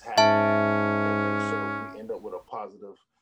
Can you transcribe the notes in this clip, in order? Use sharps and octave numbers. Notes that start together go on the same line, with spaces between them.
G#2 C#4 E5 A5